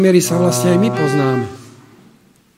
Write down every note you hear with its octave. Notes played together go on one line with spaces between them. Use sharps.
B2
G4